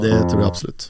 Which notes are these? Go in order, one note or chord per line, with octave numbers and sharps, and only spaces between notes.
F2